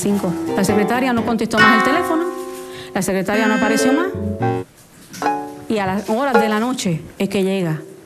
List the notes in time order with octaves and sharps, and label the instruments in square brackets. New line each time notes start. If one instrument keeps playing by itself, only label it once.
[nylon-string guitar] F#2 E3
C3 A#4 D5
G3 G#3 D4 E4 F#4 A4
F#3 F#4
F#2 C3 F#3 A3 D#4
[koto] C4 F#4 F#5
[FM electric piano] B3 [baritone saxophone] C4
[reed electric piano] C#4
[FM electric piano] A4 C#5 E5
[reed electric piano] F#2 G#3
[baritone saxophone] F#2 [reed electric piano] A#2 G5
[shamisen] D3 F#3 G#5
A#4 C#5 G#5